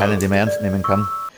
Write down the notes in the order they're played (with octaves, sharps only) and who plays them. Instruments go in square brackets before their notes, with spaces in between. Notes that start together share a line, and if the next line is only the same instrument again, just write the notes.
[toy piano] G#4
D5
[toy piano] C#6 [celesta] E6